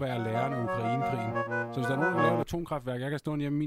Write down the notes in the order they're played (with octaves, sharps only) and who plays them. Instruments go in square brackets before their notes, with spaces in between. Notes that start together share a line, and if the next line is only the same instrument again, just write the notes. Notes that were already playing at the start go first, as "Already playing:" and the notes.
[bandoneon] F5
F#3
F#5
A#3 F5
D#5
F#3
C#5
A#3
F5
F#3 F5
F5
A#2
C#5
A#2
B4
A#3
B4
F#3
B4
A#2
C#5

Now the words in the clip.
være lærerne af Ukrainekrigen. Så hvis der er nogen, der kan lave et atomkraftværk, jeg kan stå hjemme i